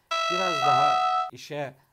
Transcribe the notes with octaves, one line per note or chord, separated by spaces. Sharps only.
E5
F#5 D#6 E6